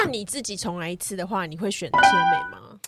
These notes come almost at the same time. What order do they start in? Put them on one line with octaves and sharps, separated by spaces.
B5 F#6 G5